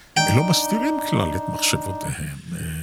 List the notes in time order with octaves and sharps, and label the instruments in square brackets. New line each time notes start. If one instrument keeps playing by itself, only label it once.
[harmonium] D4 D#4 [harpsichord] G5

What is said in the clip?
לא מסתירים כלל את מחשבותיהם.